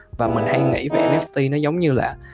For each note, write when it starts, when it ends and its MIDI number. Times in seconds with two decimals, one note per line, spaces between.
0.23 0.75 43
0.23 0.75 56
0.23 0.75 59
0.23 0.75 64
0.91 1.19 40
0.91 1.19 50
0.91 1.19 52
0.91 1.19 63
0.91 1.19 64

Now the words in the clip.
và mình hay nghĩ về NFT nó giống như là